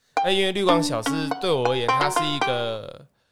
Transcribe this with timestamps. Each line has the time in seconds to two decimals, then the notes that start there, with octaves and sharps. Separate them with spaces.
0.17 G5
0.69 D4
1.06 C#4
1.31 F#5
1.65 G#5
1.88 C4
2.01 F#3
2.16 F4
2.41 G4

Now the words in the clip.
那因为绿光小事对我而言，它是一个